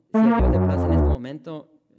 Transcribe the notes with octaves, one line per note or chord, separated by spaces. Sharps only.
A3
A#3
B1
F#2
F2
E2
D2